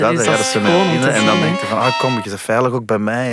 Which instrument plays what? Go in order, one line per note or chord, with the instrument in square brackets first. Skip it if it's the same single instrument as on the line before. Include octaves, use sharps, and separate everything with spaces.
[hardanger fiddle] C4
C4 B4
C#4 F4
C#5
E5 A#5